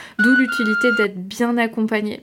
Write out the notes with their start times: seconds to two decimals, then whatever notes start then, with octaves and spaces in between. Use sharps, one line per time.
0.19 F#6
0.48 F6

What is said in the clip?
d'où l'utilité d'être bien accompagné.